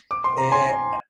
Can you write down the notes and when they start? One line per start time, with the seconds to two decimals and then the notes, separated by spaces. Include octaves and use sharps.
0.11 D6
0.24 C6
0.38 A#5
0.52 G#5 C6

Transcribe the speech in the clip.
É,